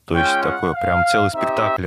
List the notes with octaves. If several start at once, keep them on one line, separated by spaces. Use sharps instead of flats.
G#3 C#4 F4 G5
F#5
F5
C4 D#4 G4 E5